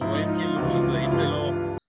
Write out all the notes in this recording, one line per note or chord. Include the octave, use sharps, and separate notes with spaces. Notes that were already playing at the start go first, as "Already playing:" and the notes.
G#2 F3 E4
D#4
F4
F4
C#2 C3 E3 G3 F#4
F4
E4
E4
G2 E3 G3 F4